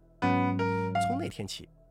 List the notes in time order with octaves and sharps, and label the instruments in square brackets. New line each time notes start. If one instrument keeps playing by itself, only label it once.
[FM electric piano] G#2 F#3 C#4 [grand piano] B3
[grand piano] A#4
F5